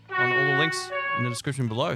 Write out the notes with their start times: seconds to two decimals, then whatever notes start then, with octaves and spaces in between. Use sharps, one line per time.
0.12 F#4
0.92 C#5